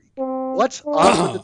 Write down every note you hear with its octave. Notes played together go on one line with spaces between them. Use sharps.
C4
D4